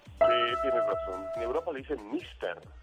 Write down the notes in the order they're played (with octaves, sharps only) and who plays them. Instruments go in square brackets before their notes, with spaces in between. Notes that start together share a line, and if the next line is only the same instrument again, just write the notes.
[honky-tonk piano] E5 E6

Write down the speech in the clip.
Sí, tienes razón. En Europa le dicen mister,